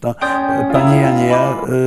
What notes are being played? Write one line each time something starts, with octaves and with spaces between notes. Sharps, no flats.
C#4 D5 G5 C6 D#6 G6
C#4
F4
E4 E5 G5 A#5 D#6
F4
D#5 G#5 B5 D6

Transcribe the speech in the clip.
No, panie Janie, ja